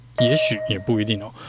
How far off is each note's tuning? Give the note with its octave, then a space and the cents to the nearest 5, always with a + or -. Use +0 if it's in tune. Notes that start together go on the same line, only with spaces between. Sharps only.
D#5 +10